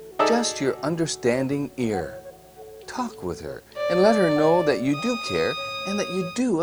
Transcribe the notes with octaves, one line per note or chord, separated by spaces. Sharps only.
D#4 G#4 A4 D5 E5
D5
D#6